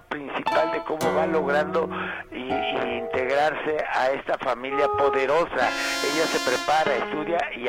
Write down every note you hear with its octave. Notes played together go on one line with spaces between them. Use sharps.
B3 E4 A5
F#2 E3
G#4 A#4 E5 F#5 G5
G#4
C#4 E4 F4 C5
G#3 G#4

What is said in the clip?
principal de cómo va logrando y, integrarse a esta familia poderosa. Ella se prepara, estudia y